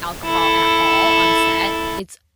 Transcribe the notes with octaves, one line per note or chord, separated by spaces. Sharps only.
E4 A4